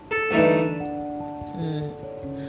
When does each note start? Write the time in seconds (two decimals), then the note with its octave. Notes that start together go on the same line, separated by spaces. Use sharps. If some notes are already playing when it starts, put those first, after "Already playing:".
0.11 A4
0.31 G2 E3 A3 D#4